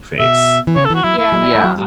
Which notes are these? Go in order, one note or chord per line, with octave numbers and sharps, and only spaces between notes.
B2 E5
E3
C#3 C#5
A4
E3
F#4
F#3 E4
A3 E4
F#3
A3
F#3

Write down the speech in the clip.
face. yeah, like, Yeah.